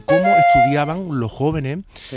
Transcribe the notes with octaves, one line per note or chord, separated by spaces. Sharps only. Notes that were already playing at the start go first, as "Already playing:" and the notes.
C#5
F5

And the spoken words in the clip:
cómo estudiaban los jóvenes Sí.